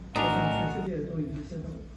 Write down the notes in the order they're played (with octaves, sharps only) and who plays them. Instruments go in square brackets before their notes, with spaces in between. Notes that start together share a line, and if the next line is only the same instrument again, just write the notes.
[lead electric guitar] A2 A#4 [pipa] D4 D#4 [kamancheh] F#4 [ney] G#5